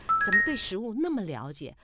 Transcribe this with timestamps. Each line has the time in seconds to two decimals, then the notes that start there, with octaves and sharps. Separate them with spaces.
0.09 E6
0.21 G#6
0.33 A#6